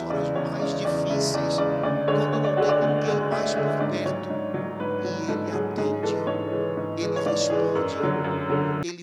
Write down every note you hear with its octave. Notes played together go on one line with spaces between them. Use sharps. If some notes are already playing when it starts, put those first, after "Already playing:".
Already playing: E2 E5
C#3 G#3 D5
E2 C#5
C#3 G#3 D5
E2 D5
C#3 G#3 E5
E2 D5
C#3 G#3 D5
D2 D5
D3 G#3 C#5
D2 C#5
D5
D3 G#3 F#4
D5
D2
D3 G#3
D2 E5
D3 G#3 E5
G#2 D5
F#3 C#5
G#2
F#3
G#2 B4
F#3
G#2 A4
F#3 G#4
G#2 G#4
E3 G#3 A4
G#2 C#5
E3 G#3
G#2
E3 G#3
C#5
G#2 D5
E3 G#3 G#4
F#2
D3 F#3
F#2
D3 F#3